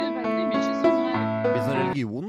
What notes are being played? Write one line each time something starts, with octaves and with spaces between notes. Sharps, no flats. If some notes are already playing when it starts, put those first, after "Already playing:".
Already playing: A3 E4
A3
C#4
E4
A2
B3
F#3